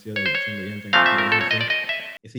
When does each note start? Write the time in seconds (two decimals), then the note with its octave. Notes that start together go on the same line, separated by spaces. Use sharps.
0.16 C#5
0.26 C5
0.35 C#5
0.93 A#2 F3 A3 C4 F5
1.06 E5
1.18 A#4
1.32 A4
1.41 C#5
1.51 D#5
1.61 D5
1.70 D#5
1.89 E5